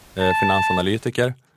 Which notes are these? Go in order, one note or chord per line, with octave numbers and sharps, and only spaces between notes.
A5